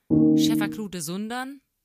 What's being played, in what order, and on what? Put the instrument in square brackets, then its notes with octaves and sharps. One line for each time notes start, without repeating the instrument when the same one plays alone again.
[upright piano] D#3 A#3 C#4